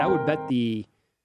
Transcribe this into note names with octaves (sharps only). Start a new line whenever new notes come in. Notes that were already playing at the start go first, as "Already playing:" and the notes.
Already playing: D#3 C4 G5 A#5 C6
A#4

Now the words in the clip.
I would bet the.